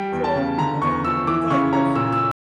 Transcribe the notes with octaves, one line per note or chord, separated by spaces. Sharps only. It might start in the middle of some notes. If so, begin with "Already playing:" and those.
Already playing: G3 G5
E2
A5
C#3
D3 A#5
E2 C#6
F3 E6
E3 D6
C#3 C#6
C#4 A#5
A#2 E6
E6